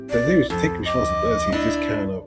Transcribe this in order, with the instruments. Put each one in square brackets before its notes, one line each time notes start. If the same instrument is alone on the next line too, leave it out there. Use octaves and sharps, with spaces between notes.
[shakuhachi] D5
[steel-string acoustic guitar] F2 [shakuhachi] A4
[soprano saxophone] D#5 [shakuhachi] D6
[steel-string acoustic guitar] D4 [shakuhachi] E4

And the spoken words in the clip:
i think taking responsibility is just kind of